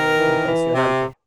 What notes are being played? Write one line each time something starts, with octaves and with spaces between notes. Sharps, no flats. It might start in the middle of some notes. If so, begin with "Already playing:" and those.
Already playing: D#3 A#4
E3
E3
C3